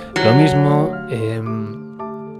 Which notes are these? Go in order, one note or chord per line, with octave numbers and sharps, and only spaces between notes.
F#3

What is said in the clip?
lo mismo, em,